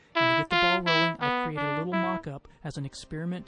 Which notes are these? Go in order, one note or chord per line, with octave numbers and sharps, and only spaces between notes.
E4
F4
E4
B3
D4
E4